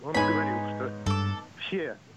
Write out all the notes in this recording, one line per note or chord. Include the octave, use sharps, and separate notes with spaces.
G#2 B3 D#4 C#5 G#5 B5
G2 A4 D6